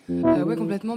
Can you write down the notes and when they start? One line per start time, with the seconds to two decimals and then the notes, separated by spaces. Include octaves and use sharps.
0.09 F2
0.23 B2 E4
0.35 D3
0.45 E3
0.56 E3